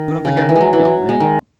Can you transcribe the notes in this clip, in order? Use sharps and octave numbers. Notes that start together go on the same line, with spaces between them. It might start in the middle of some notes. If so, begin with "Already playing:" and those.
Already playing: D#3
C#3
D#3
E3
G#3
F#3
E3
F#3
G#3
D#3